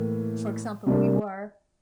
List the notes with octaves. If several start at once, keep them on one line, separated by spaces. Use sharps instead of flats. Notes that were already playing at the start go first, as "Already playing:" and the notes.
Already playing: A2 E3 A#3
C3 G3 A#3 D4